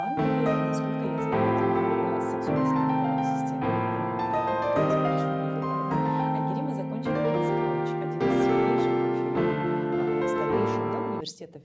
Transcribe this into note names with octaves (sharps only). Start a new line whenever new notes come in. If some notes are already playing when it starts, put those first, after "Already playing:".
Already playing: G5
D#3 A3 C4
D#5
A#4
A4
A2 F3 A3 C4 G4
F4
G4
A4
A#4
C3 D#3 A3 C4 D5
C6
A#5
A5
G5
F5
G5
A2 F3 A#3
A5
D#5
C5
D5
D#3 G3 C4 D#5
D#5
F5
C6
D#3 A3 C4 A#5
A5
G5
D#3 A#3 C5
D5
A#4
F4
G4
C3 G3 A#3 G4
F4
G4
A4
F4
D3 F3 A3 F4
F4
F4
F4
A4
C5
A4
A2 G3 A#3 A4